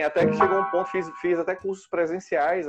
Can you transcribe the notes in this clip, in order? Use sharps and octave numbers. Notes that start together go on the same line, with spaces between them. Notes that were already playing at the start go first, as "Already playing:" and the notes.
D#3 G#3 A#3
G5 B5 C#6 E6 F#6